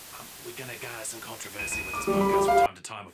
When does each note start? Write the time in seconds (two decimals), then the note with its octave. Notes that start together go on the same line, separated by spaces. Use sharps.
1.59 D#7
1.72 D#7
1.93 D6
2.07 G3
2.21 B5
2.33 G4
2.48 F5